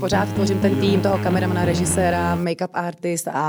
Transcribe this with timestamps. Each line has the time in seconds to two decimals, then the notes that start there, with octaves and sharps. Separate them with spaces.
0.13 G#2 F#3
0.37 G#2 G#3
0.62 G#2 G#3
0.87 G#2 F3
1.12 G#2
1.26 F3
1.37 G#2
1.63 F2 D#3
1.74 F3
1.85 D#3
1.89 F2
2.01 F3
2.13 F2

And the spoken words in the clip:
pořád tvořím ten jo. tým toho kameramana, režiséra, make-up artist a,